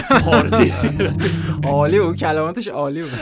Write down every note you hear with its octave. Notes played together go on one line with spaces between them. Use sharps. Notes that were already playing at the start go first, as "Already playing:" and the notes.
E3
F#2 D3 D#3
D3
G2 D3 D#3
E3
E3
D#3
D3
G2 D3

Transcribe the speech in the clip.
پارتی. عالی بود کلماتش عالی بود.